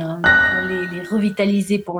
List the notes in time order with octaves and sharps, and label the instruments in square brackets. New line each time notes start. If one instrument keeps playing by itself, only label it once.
[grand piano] F#6 A#6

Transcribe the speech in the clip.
euh, les, revitaliser, pour